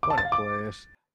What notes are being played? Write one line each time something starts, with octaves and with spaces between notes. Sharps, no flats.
D6
A5
A6
F5
D6